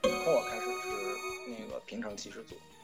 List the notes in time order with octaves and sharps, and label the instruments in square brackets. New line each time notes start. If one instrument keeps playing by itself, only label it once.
[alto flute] F#4 [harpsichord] C5 C#5 [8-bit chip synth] D#6 C#7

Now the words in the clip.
空我开始是那个平成骑士组。